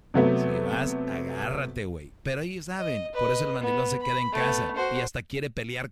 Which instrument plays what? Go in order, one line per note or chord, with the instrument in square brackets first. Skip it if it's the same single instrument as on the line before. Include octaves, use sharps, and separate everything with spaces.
[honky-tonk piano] C3 F#3 A3 B3
[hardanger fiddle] D#5
B4 D#5
B3
B5
A3 B3
F#4 C5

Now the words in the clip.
Si vas, agárrate, güey. Pero ellos saben, por eso el mandilón se queda en casa y hasta quiere pelear